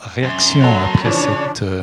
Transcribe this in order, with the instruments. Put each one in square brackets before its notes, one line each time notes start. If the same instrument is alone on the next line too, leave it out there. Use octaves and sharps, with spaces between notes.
[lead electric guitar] F#2 [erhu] C6
[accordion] F#3 [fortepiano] F#4 A4 [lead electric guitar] A#4 C#5
[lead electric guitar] C#3 [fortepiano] E3 F3 [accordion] D4 [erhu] C#5